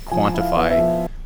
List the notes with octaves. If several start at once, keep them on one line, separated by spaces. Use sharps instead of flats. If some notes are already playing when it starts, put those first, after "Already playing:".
F3 G#5
E4
F5
B3
E5
F3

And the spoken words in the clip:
quantify